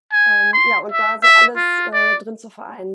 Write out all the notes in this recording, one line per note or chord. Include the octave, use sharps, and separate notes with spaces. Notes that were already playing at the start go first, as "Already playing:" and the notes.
G#5
C6
E5
E5
F4
D5